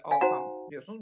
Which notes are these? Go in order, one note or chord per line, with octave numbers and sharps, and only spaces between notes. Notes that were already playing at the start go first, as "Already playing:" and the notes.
F5 G#5
D#4 F#4 C5 F#5 A#5